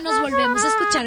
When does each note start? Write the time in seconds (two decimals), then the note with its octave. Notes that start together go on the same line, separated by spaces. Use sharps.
0.09 A4
0.32 C#5
0.44 B4
0.55 G#4
0.62 A4
0.79 G#4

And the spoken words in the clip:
nos volvemos a escuchar